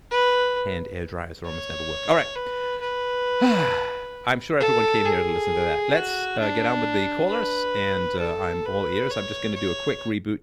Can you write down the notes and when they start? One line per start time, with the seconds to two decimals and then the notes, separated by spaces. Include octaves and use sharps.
0.11 B4
1.46 C#5
2.36 B4
2.81 B4
4.60 A4
5.05 G#4
5.96 F#4
6.40 D4
7.30 B4
8.20 A4
8.66 B4
9.10 C#5
9.54 C#5